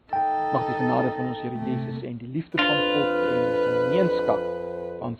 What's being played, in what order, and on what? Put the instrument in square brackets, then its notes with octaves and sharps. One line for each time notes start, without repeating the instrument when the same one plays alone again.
[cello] D#4 A4 [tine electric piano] G5
[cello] C3 A3
[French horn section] F2 C5 [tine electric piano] D4 [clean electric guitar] F4 [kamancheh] B4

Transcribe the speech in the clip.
Mag die genade van ons Here Jesus en die liefde van God en die gemeenskap van